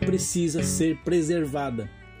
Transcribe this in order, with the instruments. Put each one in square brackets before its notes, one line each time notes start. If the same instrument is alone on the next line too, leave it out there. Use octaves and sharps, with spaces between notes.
[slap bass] F#2 C#3 F#3
F#2 C#3 F#3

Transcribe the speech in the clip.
precisa ser preservada.